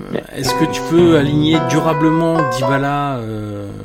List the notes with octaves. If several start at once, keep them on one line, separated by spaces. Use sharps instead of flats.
C3 F#4 B4
D#2 B2 F#3
F3 B3 E4
B4
F#4 C5
C#5 E5 A#5 B5